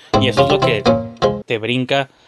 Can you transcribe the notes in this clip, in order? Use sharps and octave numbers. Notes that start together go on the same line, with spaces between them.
G#2 C4 E4
C#4 F4
G3
C4 E4
A#2 A#3 C#4
F3 G#3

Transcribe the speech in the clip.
Y eso es lo que te brinca.